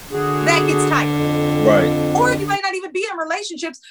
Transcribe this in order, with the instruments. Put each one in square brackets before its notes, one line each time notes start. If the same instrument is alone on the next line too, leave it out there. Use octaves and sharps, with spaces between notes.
[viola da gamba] D3 [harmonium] F#4 G#4
[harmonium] F2